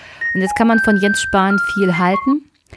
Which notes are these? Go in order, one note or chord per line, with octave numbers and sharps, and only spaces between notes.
A#6
G#5
G6
G6
F6
C7
C#6